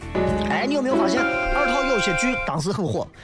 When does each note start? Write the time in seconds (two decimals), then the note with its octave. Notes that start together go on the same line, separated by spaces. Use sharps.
0.15 F#3 G#3 D5
0.91 C#4 E4 F#4
1.17 C5 F5 G5 F6
1.52 F4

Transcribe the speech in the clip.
哎，你有没有发现二套有些剧当时很火？